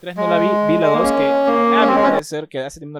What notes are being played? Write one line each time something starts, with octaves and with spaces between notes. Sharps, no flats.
G#3
G#3
A#3
C#4
A#3
C#4
C4
G#3
C#4